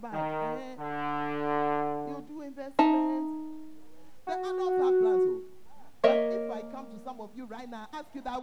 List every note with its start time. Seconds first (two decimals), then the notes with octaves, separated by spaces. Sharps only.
0.12 D#3
0.79 D3
2.79 D#4 E5 A5
4.27 F#4
6.04 A#3 A#4 C#5 D#5 E5